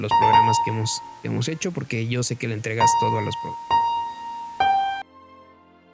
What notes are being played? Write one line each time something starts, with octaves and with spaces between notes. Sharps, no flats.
A#5
A5
A#5
A#5
A#5
G5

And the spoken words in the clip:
los programas que hemos, que hemos hecho, porque yo sé que le entregas todo a los programas.